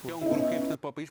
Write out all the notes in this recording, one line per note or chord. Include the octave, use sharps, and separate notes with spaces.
B3 C#4 D#4 E4